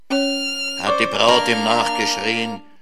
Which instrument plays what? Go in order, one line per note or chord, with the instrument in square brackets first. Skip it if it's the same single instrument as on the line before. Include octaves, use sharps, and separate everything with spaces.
[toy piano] C#4 C#5 [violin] F6
[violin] C5 [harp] D5 C#6 D6
[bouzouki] A#3 [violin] D4 F6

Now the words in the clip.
Hat die Braut ihm nachgeschrien,